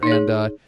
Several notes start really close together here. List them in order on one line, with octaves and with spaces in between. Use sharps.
D#4 C#5 G#4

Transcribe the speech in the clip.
And uh,